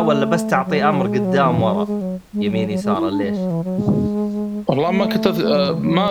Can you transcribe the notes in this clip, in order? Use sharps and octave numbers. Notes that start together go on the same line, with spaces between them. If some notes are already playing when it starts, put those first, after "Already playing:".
Already playing: A3
F#3
F#3
G#3
F#3
G#3
F#3
E3
F#3
G#3
G#3
F#3
G#3
G#3
F#3
F#3
G#3
E4
D4
G#3
F#3
E3
F#3
G#3
A3
A3
F#3
E3
F#3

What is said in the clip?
ولا بس تعطيه أمر قدام ورا يمين يسار ليش؟ والله ما كنت أذ... آه، ما